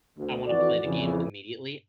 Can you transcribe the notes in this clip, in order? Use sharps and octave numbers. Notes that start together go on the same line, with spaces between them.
D2
F2 E3 F#4 D5
F2 C#3 E3